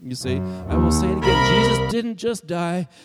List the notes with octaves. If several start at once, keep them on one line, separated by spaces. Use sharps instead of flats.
F#2
D#2
C2 A#4 B5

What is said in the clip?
You see, I will say it again Jesus didn't just die